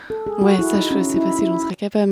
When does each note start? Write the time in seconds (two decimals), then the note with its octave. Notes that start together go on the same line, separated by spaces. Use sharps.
0.10 A4
0.27 G#4
0.42 F#4
0.59 E4
0.75 D#4
0.91 C#4
1.14 E4
1.39 E4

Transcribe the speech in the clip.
Ouais, ça, je sais pas si j'en serais capable.